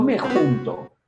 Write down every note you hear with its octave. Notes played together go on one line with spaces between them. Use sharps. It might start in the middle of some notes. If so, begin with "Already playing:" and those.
C4
B3
F#4